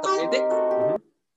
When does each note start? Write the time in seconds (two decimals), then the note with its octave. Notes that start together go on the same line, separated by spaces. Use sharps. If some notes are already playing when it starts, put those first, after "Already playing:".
Already playing: D#4
0.12 G4
0.21 C4
0.31 G4 A#4
0.51 A3 F#4 A4
0.71 G4
0.81 D#4